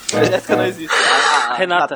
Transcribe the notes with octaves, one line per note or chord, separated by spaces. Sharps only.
A#2 F3 G#3 B3 D#4
A#2 F3 G#3 B3 D#4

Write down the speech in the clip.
A Jéssica não existe. A, a Renata.